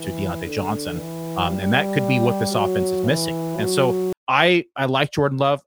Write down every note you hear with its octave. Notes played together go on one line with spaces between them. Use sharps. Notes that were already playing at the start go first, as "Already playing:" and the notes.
Already playing: E3
D3
E3
G3
F#3
E3
F#3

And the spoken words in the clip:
to Diontae Johnson. Um, and that could be what this offense is missing. And so I I like Jordan Love.